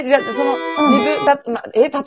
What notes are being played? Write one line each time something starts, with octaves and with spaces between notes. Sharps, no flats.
G4
B4
E4
D6
G#4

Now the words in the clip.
え、じゃあ、その、うん。自分、だ、ま、え、例え